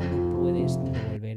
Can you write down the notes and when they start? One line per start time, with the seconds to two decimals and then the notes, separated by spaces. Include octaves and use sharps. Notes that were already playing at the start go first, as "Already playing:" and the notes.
Already playing: F2
0.12 F3
0.35 F3
0.59 C3
0.82 F2